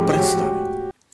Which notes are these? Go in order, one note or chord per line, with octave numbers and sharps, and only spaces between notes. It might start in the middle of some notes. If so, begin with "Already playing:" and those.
Already playing: A2 F3 G#3 C#4 F#4 G4
G4
F#4